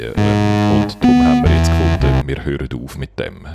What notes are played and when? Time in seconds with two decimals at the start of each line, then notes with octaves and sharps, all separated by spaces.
0.17 G#2
1.04 B3
1.45 E2
2.00 C2